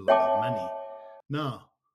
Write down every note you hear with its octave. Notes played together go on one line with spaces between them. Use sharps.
C#5 E5 G5 A5 D6